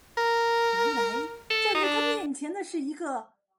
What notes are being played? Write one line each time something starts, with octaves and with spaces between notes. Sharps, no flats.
A#4
A4
D#4
D4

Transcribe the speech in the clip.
原来站在他面前的是一个